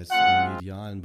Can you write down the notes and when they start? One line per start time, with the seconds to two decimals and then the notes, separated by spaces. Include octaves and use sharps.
0.11 G#3 C4 F4 F#5